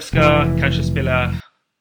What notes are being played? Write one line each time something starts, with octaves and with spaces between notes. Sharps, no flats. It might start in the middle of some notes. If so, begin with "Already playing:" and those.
F1 E3